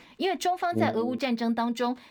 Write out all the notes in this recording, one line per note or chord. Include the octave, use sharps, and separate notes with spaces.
A2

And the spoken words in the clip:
因为中方在俄乌战争当中，